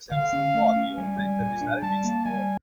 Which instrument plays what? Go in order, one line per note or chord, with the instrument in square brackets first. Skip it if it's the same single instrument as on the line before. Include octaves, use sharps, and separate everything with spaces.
[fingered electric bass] D3 [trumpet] F5
[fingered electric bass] C#4
A3
C#4
[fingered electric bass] G3 [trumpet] G#5
[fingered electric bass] G3
A#2
D4
[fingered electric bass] G3 [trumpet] A5
[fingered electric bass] A#3
[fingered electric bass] G3 [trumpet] G#5